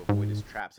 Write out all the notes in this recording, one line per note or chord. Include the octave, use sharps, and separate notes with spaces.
G#2